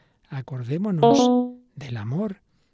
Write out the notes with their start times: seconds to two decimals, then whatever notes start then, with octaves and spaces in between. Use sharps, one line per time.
1.03 A#3
1.11 C#4
1.19 B3